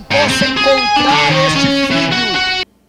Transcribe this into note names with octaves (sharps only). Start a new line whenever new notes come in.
G#2
C4
G#4
G#5
D4
D3
D#3
C#4
E3
F#4
F#4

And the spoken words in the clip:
possa encontrar este filho,